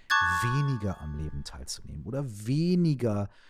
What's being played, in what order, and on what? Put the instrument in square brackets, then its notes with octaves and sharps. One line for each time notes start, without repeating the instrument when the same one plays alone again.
[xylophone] A5 C#6 D6 F#6 G#6 A6